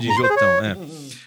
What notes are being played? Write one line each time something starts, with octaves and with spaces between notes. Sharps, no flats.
A#5
C6
C5
G#4
C#5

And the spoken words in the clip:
de Jotão, é. Uhum.